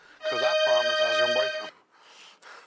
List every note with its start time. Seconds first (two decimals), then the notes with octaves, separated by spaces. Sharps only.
0.19 D#5 G6